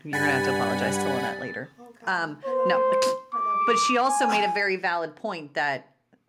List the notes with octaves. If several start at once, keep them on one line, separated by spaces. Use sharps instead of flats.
G2 G3 F#5 G#5 B5 A6
C5
D6
G#5